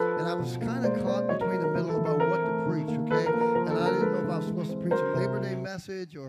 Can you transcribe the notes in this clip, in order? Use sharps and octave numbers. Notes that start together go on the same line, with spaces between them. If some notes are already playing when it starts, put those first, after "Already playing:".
Already playing: F3 A4 B4
F3
B2
A#3
G#3 C5 D5
C4 C5 D5
F#3 C#5 D#5
A#4
F#3
A#4
E3
A4
E3
A4
C4 A#4
A3
D#3
A#3
F3 A4 B4
A#4
A#3
A#4
F3 A#4
A4
D3
A#4
G#3 A4 B4
E3
G#3
C4
F#3 A#4 C5
C3
F#3